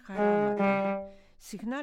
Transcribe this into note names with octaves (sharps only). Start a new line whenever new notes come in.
G#3
G3